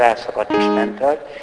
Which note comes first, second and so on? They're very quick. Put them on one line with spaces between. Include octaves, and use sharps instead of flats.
D#4 G#4 G#3